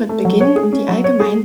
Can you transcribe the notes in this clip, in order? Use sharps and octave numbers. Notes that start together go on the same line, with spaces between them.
A3
F#3
C#5
G#4
C#4
F#3
C#5
G#4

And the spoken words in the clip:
wird beginnen und die allgemeinen